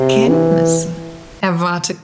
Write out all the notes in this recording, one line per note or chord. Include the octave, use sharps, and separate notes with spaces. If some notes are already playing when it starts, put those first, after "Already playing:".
Already playing: C3
E3